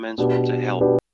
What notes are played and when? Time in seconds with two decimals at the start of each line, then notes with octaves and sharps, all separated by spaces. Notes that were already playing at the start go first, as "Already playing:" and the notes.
0.18 B2 B3 D4 G4 B4
0.81 B2 B3 D4 G4 B4